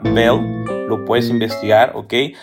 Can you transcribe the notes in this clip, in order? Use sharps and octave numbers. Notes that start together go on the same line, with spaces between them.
A#1 A2 E3 F4 C#6 A6
G3 C4 D5
A#2 A#6
C#4 E5 C7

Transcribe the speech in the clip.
Bell, lo puedes investigar, ¿ok?